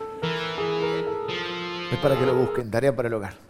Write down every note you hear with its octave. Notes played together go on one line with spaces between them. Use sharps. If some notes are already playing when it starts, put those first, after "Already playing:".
Already playing: A4
E3 A#4
G#4
A#4
A4
F3
G#4
A4
G#4
A#4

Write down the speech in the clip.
Es para que lo busquen, tarea para el hogar.